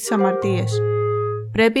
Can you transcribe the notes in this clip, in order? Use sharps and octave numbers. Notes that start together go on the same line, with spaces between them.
G4 A#4
C5 F#5
A2 D#3
G#4